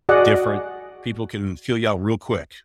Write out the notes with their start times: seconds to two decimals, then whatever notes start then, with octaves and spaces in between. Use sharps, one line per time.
0.09 F#4 G#4 D5 D#5 F#5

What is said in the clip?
different. People can feel you out real quick.